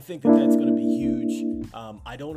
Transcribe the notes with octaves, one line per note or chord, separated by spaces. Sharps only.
A#3 D4 E4